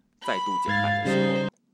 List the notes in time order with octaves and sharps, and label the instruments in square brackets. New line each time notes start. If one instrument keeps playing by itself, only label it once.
[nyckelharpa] B5
[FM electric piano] G#2 G#6 A6 [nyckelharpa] F5
[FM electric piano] C#3 G3 [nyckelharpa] D#4 C5